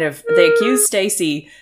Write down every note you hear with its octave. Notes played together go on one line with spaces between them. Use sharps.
A#4
G#4